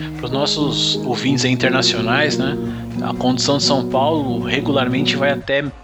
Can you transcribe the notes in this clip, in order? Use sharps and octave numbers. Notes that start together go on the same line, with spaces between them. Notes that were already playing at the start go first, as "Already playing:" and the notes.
Already playing: D#3
D#4
G#3
D#3
G#3 D#4
B2
F#3 A#3 F4
B2
F#3 A#3 F4
A#2
F#3 B3
A#2
F#3 B3
A#2
F#3 B3
A#2
F#3 B3